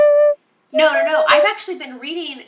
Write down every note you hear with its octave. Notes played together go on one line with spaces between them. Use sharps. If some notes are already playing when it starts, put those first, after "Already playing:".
Already playing: D5
D#5
E5
D#5
D5